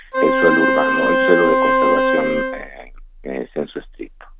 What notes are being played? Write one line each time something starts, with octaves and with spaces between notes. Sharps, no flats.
C4 C5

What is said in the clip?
el suelo urbano, el suelo de conservación eh, censo estricto.